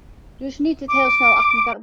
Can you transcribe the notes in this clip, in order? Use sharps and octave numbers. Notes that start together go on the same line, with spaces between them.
D6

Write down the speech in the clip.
Dus niet het heel snel achter elkaar op.